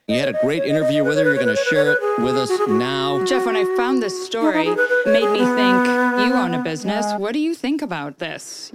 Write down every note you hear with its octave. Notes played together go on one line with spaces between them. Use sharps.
D#5
C#5
D#5
C#5
D#5
D#5
D#5
B4
C#5
B4
C#5
B4
C#5
B4
C#5
B4
G#4
F#4
G#4
F#4
D#4
D#4
G#4
B4
B4
C#5
G#4
B3
G#3